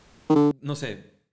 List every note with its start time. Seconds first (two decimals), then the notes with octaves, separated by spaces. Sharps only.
0.30 D#3
0.35 D3